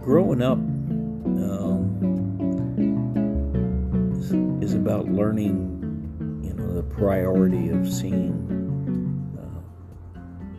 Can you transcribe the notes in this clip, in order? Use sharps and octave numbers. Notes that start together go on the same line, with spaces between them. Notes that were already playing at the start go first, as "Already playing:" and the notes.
B2 A3
C#3
E3 A3
C#3
E3 A3
A2
F#3 B3 E4
A2
F#3 B3 E4
G#2
F#3 C#4 E4
G#2
F#3 C#4 E4
B2
G#3 C#4 E4
B2
G#3 C#4 E4
C#2
B2 F#3 A3
C#2
B2 F#3 A3
C#3
F#3 B3 D#4
C#3
F#3 B3 D#4
B2
F#3 C#4 E4
B2
F#3 C#4 E4
D#2
D#3 A3
D#2
D#3 A3
C#2
B2 A3
C#2
B2 A3
B2
F#3 C#4
B2
F#3 C#4
B2
F#3 A3 C#4
B2
F#3 A3 C#4
C#3
F#3 B3
C#3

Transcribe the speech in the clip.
growing up um, is about learning, you know, the priority of seeing uh,